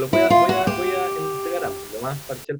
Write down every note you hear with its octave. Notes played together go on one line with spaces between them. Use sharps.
E4
F4
F#4
G4